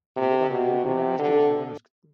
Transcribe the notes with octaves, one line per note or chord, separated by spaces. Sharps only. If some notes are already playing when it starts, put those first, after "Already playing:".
C3
B2
C3
D3